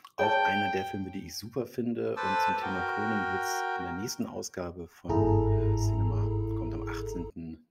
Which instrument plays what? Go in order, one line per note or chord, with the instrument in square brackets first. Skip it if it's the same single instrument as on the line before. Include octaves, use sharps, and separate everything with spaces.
[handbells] G#4 C#5 A5 [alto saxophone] G5
[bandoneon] A4 B4 C5 A5 D6 E6
F#4 A#4 G5
[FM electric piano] G1 G#2 E4 G#4 A4 A#5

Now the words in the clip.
auch einer der Filme, die ich super finde. Und zum Thema Conan wird es in der nächsten Ausgabe von äh, Cinema, kommt am 18.